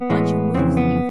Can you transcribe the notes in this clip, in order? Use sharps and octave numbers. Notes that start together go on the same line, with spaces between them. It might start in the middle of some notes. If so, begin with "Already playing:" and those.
Already playing: B3
A2 E3 G#3
F2 C#3 E3 C4
B3